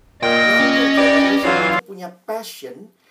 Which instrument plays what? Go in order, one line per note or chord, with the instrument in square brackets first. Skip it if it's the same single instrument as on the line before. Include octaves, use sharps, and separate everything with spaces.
[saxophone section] A#2 [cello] D#5 [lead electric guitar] G5
[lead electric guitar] C#4
[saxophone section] G4 B4 D5
[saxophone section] E3 F#3 [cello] F4